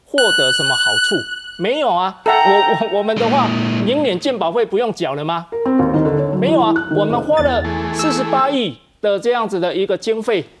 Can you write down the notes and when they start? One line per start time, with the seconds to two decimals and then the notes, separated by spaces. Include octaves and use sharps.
0.18 F#6
2.26 A4 E5 F#5 G5 A#5
3.18 A#2 G#3
5.52 A#4
5.66 C4
5.79 D#2
5.94 D#3
6.05 D3
6.19 C#5
6.33 F#3
6.47 E3
6.60 E3
6.76 F#6
6.91 D#3
7.10 F#1
7.37 E2 A6
7.64 E3 A3 G#4
7.99 E6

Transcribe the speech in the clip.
获得什么好处？没有啊！我我我们的话，明年健保费不用缴了吗？没有啊！我们花了四十八亿的这样子的一个经费